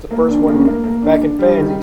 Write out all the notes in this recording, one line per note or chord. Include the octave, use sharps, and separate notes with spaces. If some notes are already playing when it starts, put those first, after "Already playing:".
A#3
D4
A#3
A#3
A#3
D4
D4
G3
D#3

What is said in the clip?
the 1st one Mhm. back in fans, and you